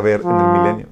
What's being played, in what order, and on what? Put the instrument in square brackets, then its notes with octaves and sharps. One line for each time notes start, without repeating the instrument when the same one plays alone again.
[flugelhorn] F3